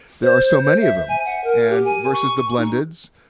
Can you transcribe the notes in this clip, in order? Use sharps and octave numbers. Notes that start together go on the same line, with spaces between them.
C5
C5
E5
G#5
F#5
A#4
G4
G#5
C#6
D#4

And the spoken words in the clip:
there are so many of them, and versus the blendeds,